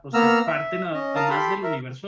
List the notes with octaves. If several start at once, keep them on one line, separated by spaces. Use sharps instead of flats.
A#3 B3 A#5 E6 F6
E5
C#4 D#5
A#4 F5 A5 A#5 D#6
G4 A4 B5 C6
A#4 E5